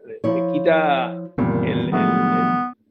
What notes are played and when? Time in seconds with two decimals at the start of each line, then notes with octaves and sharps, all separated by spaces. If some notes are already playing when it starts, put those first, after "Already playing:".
0.24 F3 E4 C#5
1.38 F#1 A#2 D#3 E3 G3 B3 C4
1.92 A2 F3 F#3 G#3 A3 B3 D4